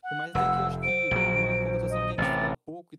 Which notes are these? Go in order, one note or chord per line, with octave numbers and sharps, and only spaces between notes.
F#5
F1 F#5 E6
C5 D7
A#1 F#3
D#5
A1 C3 A6